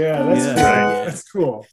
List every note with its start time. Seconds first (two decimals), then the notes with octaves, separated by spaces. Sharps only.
0.15 B3 D4
0.57 G#3 B4 F#5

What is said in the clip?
Yeah, that's Yeah. cool. Right. Yeah. That's cool.